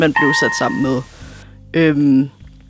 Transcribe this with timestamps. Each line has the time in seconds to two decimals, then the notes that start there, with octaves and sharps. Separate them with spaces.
0.16 A5 A#5 C6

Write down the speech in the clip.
man blev sat sammen med. Øhm,